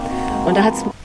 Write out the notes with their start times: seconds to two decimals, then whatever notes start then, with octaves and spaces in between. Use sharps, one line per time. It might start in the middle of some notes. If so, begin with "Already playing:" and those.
Already playing: A#3 C4 D#4
0.10 F#4
0.29 G#3
0.47 F3
0.66 B3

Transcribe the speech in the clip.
Und da hat es